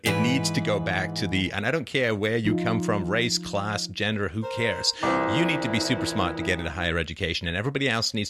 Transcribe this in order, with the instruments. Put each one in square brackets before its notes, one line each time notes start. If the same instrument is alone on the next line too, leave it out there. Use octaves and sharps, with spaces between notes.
[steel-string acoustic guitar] G#2 E3 B4
[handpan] F3 D#4 F4
[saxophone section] A#4 C5
[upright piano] C2 [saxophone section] A#2 E3 [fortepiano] C4 D6 [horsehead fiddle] E4